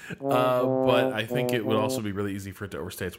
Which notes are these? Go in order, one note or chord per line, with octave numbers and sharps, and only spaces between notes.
C#3
C3
B2
C3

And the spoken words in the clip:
Uh, but I think it would also be really easy for it to overstay its